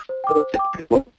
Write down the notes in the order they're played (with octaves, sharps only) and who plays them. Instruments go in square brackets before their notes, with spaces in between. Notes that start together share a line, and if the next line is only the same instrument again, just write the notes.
[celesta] C5
G5 D6
C5
G5 D6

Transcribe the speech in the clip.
что